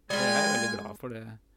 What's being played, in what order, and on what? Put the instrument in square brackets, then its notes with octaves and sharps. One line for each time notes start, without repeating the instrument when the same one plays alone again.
[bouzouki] G3 F4 [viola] G#3 [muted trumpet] G#5